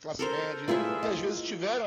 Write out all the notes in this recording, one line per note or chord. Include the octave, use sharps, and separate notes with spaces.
A4 A#4 C5
G3 E4 F4 G#4 B4 E5
D#5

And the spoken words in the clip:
classe média, que às vezes tiveram